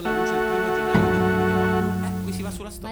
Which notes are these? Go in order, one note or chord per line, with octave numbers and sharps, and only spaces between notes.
A3 F#4
G2 F#3